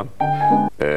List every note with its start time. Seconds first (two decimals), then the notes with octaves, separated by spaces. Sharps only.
0.20 D3 G5
0.41 G#5
0.50 G#3 B3 D4